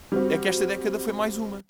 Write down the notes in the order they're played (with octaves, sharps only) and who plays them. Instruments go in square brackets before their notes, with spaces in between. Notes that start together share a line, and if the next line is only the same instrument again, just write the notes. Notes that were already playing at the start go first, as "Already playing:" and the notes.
[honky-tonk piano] G3 C4 F#4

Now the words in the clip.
é que esta década foi mais uma.